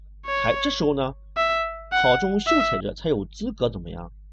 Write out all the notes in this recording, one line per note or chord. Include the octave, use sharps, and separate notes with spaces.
C#5
E5
F#5
E5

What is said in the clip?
才这时候呢。考中秀才者才有资格怎么样？